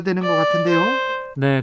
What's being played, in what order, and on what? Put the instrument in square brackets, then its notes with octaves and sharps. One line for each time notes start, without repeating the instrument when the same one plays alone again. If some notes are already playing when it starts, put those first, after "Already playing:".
[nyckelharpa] D5
C5